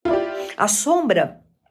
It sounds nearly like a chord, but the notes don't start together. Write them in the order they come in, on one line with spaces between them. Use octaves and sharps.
F4 E4 D5 G4